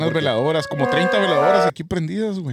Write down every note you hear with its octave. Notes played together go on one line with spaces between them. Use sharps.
C#5
B3 C5 C#5
D5
A#4 E5 F#5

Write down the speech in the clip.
las porque veladoras, como 30 veladoras aquí prendidas, güey.